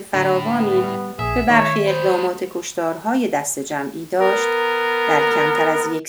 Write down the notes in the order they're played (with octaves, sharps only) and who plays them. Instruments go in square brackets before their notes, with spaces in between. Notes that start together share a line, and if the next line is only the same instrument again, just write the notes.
[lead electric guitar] A2 [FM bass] D3
[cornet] B3
[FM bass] G3
[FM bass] A#1 [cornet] G#4 [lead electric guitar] E5
[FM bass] D#3 [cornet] C#5
[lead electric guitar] G#3 B4 [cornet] C5
[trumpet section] B3 A#4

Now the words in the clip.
فراوانی به برخی اقدامات کشتارهای دست جمعی داشت در کمتر از یک